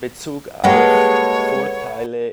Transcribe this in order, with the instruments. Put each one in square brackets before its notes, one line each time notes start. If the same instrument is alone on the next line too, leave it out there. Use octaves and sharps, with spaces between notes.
[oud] G#3 A#3 G4 [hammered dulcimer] A4 B4 [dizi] C#5 [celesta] F#5